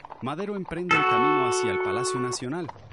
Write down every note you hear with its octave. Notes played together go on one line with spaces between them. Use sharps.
F#4 A4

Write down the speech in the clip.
Madero emprende el camino hacia el Palacio Nacional.